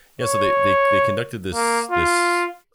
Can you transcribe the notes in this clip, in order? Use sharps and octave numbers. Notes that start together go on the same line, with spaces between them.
C#5
A#3
F4